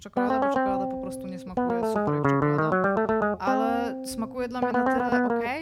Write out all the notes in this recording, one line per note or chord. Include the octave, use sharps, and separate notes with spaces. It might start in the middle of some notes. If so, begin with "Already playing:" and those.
B3
C4
C#4
C4
B3
A#3
A3
G#3
D3
C#3
D3
D#3
F#3
G3
A3
A3
G#3
C4
B3
B3
C4
B3
B3
A#3